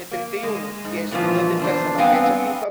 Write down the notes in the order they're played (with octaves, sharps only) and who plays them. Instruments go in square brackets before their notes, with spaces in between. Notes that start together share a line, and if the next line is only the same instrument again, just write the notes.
[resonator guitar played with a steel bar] A#3
G#3
G#2
G2 A#2 E3 F3
E2 D4 C5
G2 B3 C4 F5 G#5